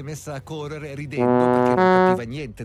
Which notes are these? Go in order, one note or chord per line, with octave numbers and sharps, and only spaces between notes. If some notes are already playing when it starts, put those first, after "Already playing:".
B2
F#3